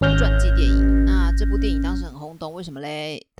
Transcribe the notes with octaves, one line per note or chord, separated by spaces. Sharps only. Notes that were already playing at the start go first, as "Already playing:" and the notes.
G#1 C#4 F6 G6 A#6